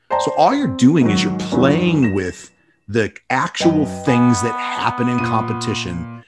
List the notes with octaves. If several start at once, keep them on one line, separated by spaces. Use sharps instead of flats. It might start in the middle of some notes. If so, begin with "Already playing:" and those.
C5 D5 G5 A5 A#5
C4
G#2 D#3 F#3
E2 G2 D#3 F3 F#3
A#6 E7
F#2 B4 D#5 G5
B3 G#5
A#2 D#7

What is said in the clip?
So all you're doing is you're playing with the actual things that happen in competition